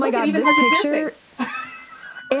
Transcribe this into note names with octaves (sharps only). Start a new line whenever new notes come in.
C6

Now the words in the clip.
my it god, this picture. it